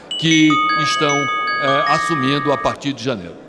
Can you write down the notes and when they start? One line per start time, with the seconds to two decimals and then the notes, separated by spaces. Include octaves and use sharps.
0.11 F#7
0.31 C#7
0.50 D#6
0.69 G#6
0.90 F#7
1.09 C#7
1.28 D#6
1.47 G#6
1.68 D6
1.87 A#6